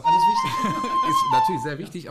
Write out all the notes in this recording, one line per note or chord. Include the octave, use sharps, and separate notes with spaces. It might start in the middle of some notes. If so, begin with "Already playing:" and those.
A#5
A#5
C6
C6
A5